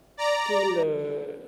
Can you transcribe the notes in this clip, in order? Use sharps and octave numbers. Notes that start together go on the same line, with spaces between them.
D5 A#5